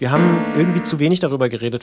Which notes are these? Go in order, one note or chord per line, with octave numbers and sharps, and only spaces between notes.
D#3 A3 A#3 D4 D#4 B4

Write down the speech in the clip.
Wir haben irgendwie zu wenig darüber geredet.